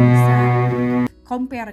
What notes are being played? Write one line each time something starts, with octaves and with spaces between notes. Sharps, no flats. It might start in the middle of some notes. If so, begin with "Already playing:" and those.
Already playing: B2
B2